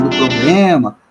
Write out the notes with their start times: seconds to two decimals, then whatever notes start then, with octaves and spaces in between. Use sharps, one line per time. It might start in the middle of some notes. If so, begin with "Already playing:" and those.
Already playing: C#2 C3 F3
0.12 D4
0.30 D4